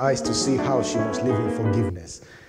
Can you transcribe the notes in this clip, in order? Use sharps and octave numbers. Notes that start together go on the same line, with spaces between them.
A#3
D#4 G#4
F#3
A3 D4
A3
C#4 E4
B3
D#4 G#4 B4
A#3
D4 G4 B4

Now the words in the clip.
eyes to see how she must live in forgiveness.